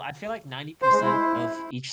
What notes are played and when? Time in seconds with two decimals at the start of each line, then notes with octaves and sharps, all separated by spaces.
0.82 C5
0.92 G#3
1.02 E4